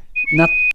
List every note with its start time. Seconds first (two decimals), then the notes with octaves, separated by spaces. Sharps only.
0.16 D#7
0.26 C#7
0.37 D#7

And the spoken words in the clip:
なっ